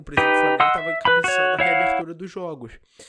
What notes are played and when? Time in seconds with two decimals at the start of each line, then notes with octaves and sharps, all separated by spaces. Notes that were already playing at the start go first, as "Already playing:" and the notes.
0.17 D#4 G4 B4
0.60 D#5 F#5 C6 E6
0.78 E5
1.05 B4 B5
1.24 F#4 C#5
1.59 E4 C#5 F5 F#5